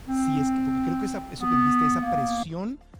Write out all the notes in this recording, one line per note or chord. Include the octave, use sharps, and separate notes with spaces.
C4
B3
A#3